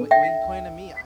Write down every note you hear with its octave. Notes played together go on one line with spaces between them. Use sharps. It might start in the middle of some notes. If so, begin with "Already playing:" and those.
Already playing: D4 A4
E5 G5